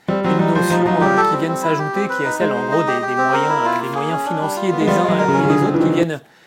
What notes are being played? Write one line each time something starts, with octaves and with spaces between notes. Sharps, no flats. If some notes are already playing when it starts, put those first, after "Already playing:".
G3 C4
F#3 C4
G3 D#4
F3 C5
F3 D#4
F#3 D#4
G3 G4
A4
C4
C4
E4
G4
C4
B4
D#4
G#3 C5
D#4
D#5
G4
G4
C4
A#4
E4
F4
A#3
G#4
C#4
D4
G3
F4
B3
G#3
G3 F4
G#3
F#3
A#4
C#3
C#4
C#3
D3 G#4
C4
E3
D#3 C4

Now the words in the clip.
une notion qui vienne s'ajouter, qui est celle, en gros, des, moyens, des moyens financiers des uns et des autres qui viennent,